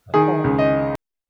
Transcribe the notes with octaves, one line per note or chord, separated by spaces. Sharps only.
D#3 G#4
C#2
D#5